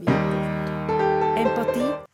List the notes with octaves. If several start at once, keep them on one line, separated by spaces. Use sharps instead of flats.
D#2 D#3 G3 D#4
A4
G4
A4
C5
C5
D5